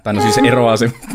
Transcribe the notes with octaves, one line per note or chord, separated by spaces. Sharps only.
G#4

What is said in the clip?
Tai no siis eroaa se,